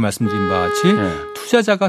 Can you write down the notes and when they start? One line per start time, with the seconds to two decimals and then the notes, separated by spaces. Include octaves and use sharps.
0.22 G#4